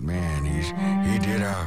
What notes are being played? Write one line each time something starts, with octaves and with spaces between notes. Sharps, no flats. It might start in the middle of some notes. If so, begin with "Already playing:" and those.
D#3
F3
G3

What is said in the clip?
man. He's he did a